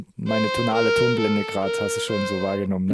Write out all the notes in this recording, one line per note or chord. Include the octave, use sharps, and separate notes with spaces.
C5
A#4
A4
A#4
C5